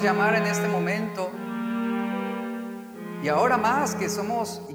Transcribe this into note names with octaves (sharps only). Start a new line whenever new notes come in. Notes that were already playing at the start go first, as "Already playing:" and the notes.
Already playing: F3 G#3
G3 A#3
F3 G#3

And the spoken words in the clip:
llamara en este momento, y ahora más que somos y